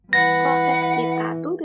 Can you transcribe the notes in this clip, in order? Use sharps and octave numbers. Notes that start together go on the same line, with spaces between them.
E3 B4 F#5 A#6